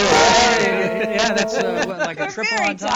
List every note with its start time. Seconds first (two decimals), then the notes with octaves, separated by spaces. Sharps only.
0.12 A3 A#4 C#7
1.52 A#3